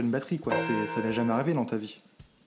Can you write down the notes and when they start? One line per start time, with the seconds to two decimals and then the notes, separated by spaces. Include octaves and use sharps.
0.50 E3 A#4 C5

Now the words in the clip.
une batterie, quoi. Ça n'est jamais arrivé dans ta vie.